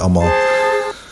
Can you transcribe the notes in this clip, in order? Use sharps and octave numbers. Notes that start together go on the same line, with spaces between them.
G#4 C5 A5